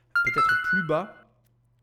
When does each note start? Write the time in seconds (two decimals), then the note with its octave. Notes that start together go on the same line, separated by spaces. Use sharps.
0.15 F6
0.27 C7
0.38 E6
0.49 F#6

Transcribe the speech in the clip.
peut-être plus bas